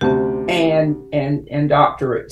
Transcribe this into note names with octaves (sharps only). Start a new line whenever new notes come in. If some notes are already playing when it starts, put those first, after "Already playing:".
D2 C3 C#4 G4 A5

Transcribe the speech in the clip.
and and and doctor it.